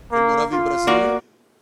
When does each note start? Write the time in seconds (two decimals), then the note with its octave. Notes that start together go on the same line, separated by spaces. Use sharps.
0.12 A#3
0.53 F4
0.87 A#3 F#4 D5